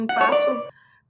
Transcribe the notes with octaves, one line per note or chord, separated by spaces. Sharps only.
F#5
C#5
D5